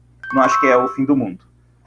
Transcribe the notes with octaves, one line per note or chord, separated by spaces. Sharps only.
G6
C#6
C6
C#6
E6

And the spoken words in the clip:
Não acho que é o fim do mundo.